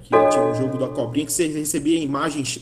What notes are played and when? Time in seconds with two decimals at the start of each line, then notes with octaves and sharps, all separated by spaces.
0.12 D4 F#4 A4 C#5 D#5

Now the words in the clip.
que tinha um jogo da cobrinha, que você recebia imagens,